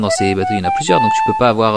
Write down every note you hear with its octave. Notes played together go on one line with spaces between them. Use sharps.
E5
F#5
F#5
G5
A5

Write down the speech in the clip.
dans ces bateaux? Il y en a plusieurs, donc tu peux pas avoir.